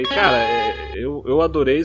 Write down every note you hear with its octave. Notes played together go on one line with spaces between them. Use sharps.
C#5
C#4
A4
G#4